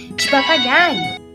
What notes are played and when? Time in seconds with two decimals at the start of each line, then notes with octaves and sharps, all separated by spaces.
0.20 E5
0.29 C#5
0.38 B5
0.47 F#5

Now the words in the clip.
de papagaio,